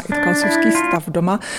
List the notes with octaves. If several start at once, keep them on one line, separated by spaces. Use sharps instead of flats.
D4
E4
F4